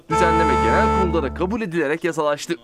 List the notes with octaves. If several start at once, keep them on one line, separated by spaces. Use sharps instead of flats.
D2 A4